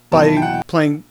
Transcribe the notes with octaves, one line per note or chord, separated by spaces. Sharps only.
E2 B2 F#3 B3 E4 A5
G5
F#5